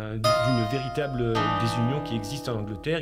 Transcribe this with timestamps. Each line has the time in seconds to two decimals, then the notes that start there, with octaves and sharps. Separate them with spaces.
0.24 F4 D#5 A#5
1.35 E3 D4 D#4